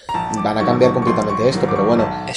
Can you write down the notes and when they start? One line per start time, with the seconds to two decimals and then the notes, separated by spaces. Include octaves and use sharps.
0.09 A#5
0.14 A#1 A5
0.38 D6
0.60 G#2 D#3 F#3 C#6
0.83 C#6
1.02 C#6
1.07 A#1 C6
1.29 C#6
1.53 G#2 D#3 F#3
1.68 D6
1.76 C#6
1.99 B1 A5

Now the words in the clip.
van a cambiar completamente esto. Pero bueno,